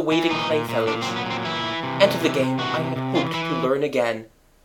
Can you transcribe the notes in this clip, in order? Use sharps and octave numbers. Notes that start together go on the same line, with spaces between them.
E3
A#2 D#4
A#2
A#2
A#2 D4
C4
F#3
B3
A#2 C4
E3 E4
E3
C3
E3
C3
C3
E3 F#4
C3
C3
E3 F4
E3 E4